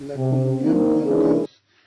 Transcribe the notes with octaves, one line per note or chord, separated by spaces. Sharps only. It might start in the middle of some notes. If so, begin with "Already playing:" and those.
C3
D#3 A#3 C4 D4 D#4
C#3 E3 G#3 A#3 D4 G#4